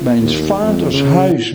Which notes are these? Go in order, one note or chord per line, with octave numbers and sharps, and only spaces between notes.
D#2
F2
C#3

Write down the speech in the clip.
mijn vaders huis